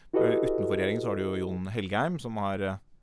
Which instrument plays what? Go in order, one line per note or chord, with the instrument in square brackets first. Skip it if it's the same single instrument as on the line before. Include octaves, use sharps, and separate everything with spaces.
[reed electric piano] E4 F#4 G4 A4 B4 D#5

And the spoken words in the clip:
Eh, utenfor regjeringen så har du jo Jon Helgheim, som har